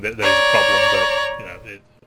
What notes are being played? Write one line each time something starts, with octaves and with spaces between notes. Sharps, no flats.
C#5 D5 A#5